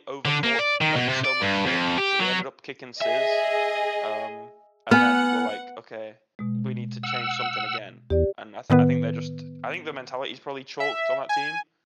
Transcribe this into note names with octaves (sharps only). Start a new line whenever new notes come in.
D3
A#3
D5
D#3
B2
C3
D5
G2
F2
G4
F#3
G#4 D#5 E5
B3 F#5 G#5 F6
B2 G#3
F#5 E6
E2 G4 D5
A2 D#3 B3 B4
E5
G#5